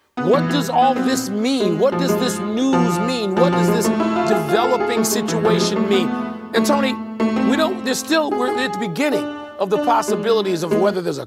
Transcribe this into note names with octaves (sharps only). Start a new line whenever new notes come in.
B3
E3
E3
B3
C4
G#3
F3
G#3
F3
F3
F3
G#3
A3
E4
F4
G#4
F4
A4
G#4
A3
G#3
E3
F3
G#3
A3
B3
A3
A3
C4
G#4
G#4
D4
D4
G#3
G#3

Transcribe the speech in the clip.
what does all this mean? What does this news mean? What does this developing situation mean? And Tony, we don't, there's still, we're at the beginning of the possibilities of whether there's a